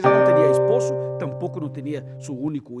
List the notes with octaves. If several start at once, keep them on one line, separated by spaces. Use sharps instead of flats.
C3 D5